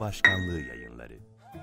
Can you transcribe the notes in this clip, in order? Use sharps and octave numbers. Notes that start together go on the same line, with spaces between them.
A#6